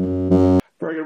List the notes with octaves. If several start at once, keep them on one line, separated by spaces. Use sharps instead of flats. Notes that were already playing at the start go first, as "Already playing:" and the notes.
Already playing: F#2
F#2